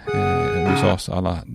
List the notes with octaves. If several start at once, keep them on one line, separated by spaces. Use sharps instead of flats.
G#4 F#5 D#6
B1 C#3